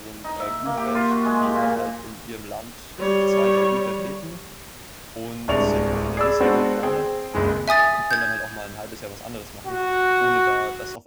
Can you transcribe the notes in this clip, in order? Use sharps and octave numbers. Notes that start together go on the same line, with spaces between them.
D#4
E5
A#3
G4
F4
F#4
G#3
G4
A#2
G3 C#5
D1 C2 G#3 D4 C#6 F7
G#4 D5 B5 E6
G#3 B3 C4 D4 F#4
C4 G#4 G5
F#1 C#2 C#3 G#3 G#5
E5 G#5 D#6 A6
G6 G#6
F#4